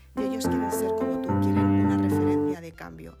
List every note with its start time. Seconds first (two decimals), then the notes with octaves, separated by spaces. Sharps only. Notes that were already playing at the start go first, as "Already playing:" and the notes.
0.17 C4
0.44 F2
0.72 A3
1.01 C4
1.28 G2
1.56 G2
1.84 G2
2.12 D3